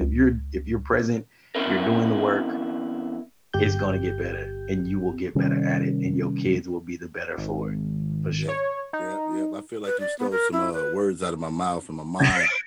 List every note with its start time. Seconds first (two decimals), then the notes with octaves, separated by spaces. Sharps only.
0.01 C#2
1.55 E2 F#3 C4 C#4 E4 A#4
3.54 G1 G4 G6
5.35 C3 D#3 G3 C#4
7.38 G#1
8.48 C#5
8.93 D#4
9.86 B4
10.00 D5
10.19 B3
10.31 A#4
10.53 E4
10.73 B4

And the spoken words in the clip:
If you're if you're present, you're doing the work, it's gonna get better and you will get better at it and your kids will be the better for it. For sure. Yep, yep. I feel like you stole some uh, words out of my mouth and my mind.